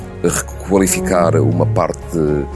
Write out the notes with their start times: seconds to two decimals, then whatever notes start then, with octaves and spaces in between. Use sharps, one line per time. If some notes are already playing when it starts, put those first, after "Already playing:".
0.88 F#3
1.26 A2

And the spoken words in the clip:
requalificar uma parte